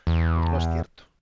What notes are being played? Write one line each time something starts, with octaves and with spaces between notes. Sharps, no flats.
E2